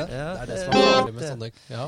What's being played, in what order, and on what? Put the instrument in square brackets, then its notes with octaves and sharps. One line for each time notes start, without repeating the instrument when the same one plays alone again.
[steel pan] G#3 C#4 G4 [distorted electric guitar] C5 G5